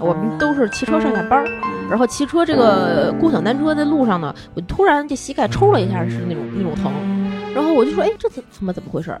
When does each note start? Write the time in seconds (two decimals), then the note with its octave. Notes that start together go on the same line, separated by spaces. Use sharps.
0.05 D#3
0.40 G6
0.73 E7
0.88 A3
1.15 G6
1.32 A#4
1.46 E7
1.63 C6
2.52 C3 A3 D4
5.44 A#2
6.70 G3
7.20 G#4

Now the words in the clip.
我们都是骑车上下班儿，然后骑车这个共享单车在路上呢，我突然这膝盖抽了一下，是那种那种疼，然后我就说，哎，这怎怎么怎么回事儿？